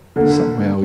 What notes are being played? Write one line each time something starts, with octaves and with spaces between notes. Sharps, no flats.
D3 A#3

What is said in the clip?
Samuel.